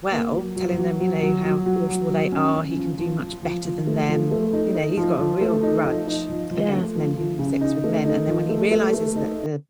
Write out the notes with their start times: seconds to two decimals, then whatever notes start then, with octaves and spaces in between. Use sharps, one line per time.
0.12 A#3
0.34 F#3
0.56 F#3
0.79 F#3
1.00 F#3
1.23 F#3
1.44 F#3
1.66 F#3
1.88 F#3
2.11 F#3
2.32 C#4
2.54 C#4
2.77 F3
2.99 F3
3.21 F3
3.43 F3
3.65 F3
3.87 A3
4.09 F3
4.31 A3
4.53 D#4
4.75 D#4
4.97 F3
5.19 F3
5.41 A3
5.63 D#4
5.85 F3
6.07 D#4
6.29 F3
6.51 F3
6.73 A3
6.95 F3
7.17 F3
7.39 C#3
7.61 D#4
7.84 A3
8.05 D#4
8.27 F3
8.49 A3
8.71 A3
8.93 A3
9.16 D#4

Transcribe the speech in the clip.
well, telling them, you know, how awful they are. He can do much better than them. You know, he's got a real grudge yeah. against men who have sex with men. And then when he realizes that the,